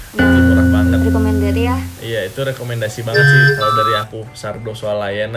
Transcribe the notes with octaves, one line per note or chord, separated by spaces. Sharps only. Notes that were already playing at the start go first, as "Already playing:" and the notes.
F2 C4 F#6
C#3 G6 A6
D6 E6